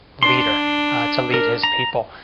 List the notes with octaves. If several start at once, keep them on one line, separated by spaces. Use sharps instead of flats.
D4 C6
A#4
A#5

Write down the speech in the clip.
leader uh, to lead His people.